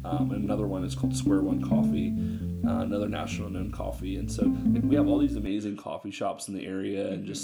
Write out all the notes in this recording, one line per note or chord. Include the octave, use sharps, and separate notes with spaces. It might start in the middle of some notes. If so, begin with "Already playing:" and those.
Already playing: C2
C3 D4
C4
C2
D4
C4
C2
C3
C2 C4
C2 D4
C2 C4
D3 A3
G1
F2
F2
G1 A#3
G1
G1
F2
A#1
A#1
A#1
A2
A#3
A#1 C4
A2 A3
A#3
C4
A#1 D4
A#1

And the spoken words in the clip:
Um, and another one is called Square One Coffee, uh, another national known coffee. And so like we have all these amazing coffee shops in the area, and just